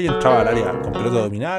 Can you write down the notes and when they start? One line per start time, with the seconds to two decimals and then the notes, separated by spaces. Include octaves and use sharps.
0.09 F#3 A4
0.25 A#3 A#4
0.41 B4
0.53 B2 A#4
0.73 C#2
0.95 F#3